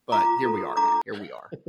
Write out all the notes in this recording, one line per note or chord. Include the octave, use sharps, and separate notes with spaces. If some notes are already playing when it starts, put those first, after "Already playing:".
F4 A#5 D6
F4
A4
A4
D4 A#5 D6